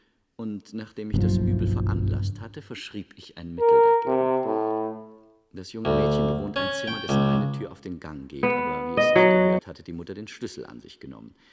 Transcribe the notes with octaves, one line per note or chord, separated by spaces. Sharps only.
F#1 B1 G2 F3
A#4
C3
A2
D2
C#4
G5
C#2
B3
D#5
F#3